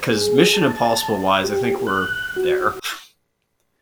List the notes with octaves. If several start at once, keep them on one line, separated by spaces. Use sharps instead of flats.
G#4
A5
G4
F#6
F#4